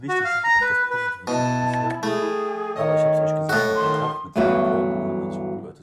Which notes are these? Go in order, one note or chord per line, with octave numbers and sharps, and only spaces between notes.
F#4
F5
A#5
B4
B4
B2 E4 A5
G3 A3 G#4
D#3 C#5 D#5
A2 F#4 C#6
F#2 D#3 F3 C6
D2 G2 E3 F#3 B3 F#4